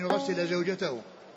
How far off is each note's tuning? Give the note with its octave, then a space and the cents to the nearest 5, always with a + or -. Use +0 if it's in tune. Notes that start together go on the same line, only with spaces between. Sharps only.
C#4 -10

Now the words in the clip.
يغسل زوجته.